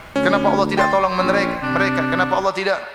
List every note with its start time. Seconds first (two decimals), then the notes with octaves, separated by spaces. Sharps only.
0.16 D2 C#4
0.77 G5 C6 A6
1.20 A#1 C#4
1.63 C3 D4